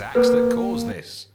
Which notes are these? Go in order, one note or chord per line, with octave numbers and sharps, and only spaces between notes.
A#3 B4